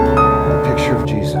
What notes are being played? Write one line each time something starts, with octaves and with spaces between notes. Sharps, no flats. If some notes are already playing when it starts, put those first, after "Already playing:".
Already playing: C#2 B2 A3 C#4 A5
D#6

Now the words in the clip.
the picture of Jesus.